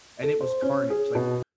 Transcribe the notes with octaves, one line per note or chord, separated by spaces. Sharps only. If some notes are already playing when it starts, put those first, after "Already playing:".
A4
C5
C#4
G#4
B2